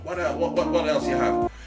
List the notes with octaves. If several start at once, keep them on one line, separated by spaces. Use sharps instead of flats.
D#3 A#3 D4 F4
D#4
F4